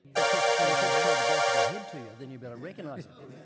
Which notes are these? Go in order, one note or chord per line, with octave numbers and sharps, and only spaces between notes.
A#4 C#5 D5 F5 G5